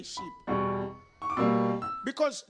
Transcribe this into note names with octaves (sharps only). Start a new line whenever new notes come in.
B5
E2 B2 G3 C#6
C#6
D6
B2 G3 A#3 E6
E6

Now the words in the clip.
sheep. Because